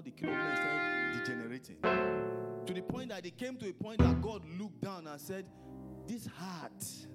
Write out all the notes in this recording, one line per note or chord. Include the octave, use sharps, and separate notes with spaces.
D#4 F4 G4
F#3 A3 C5 E5
E2 C3 B3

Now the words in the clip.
the kingdom of men started degenerating? To the point that they came to a point that God looked down and said, This heart,